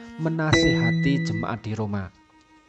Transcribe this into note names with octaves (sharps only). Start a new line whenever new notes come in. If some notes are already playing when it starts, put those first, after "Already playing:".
E3 B6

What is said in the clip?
menasihati jemaat di Roma.